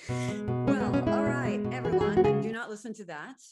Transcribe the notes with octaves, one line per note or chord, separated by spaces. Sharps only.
B2
G#3
B2
G#3 C#4
B3
B2
C#4
G#3 E4
B2
G#3
B2
E3 G#4
F#4
G#4
G#3
F#4
C#3 G#4